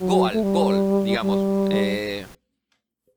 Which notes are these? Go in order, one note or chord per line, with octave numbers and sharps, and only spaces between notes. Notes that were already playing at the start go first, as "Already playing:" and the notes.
Already playing: F#3
A3
G3
G3